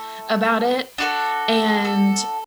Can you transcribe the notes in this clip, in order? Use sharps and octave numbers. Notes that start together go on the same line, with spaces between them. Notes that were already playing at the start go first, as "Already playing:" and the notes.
Already playing: A3 E4 A4
D4 F#4 A4
A4